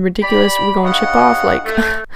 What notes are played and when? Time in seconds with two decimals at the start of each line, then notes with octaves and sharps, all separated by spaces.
0.22 G4 D5 B5
0.83 G2 C#3 D#5 F5 F#5
1.65 A3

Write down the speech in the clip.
ridiculous, we're going to chip off. Like,